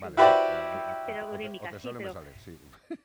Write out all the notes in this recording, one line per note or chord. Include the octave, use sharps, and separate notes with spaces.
E4 F#4 G4 B4 C5 D5